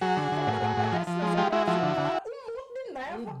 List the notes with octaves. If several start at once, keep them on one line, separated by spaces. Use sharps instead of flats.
F#3 F#4 G#4
D3
D3
A2
A2
A2
F3
F3
G#3
G#3 F4 G4
G#3 E4 F#4
F3 E4 F#4
D3
D3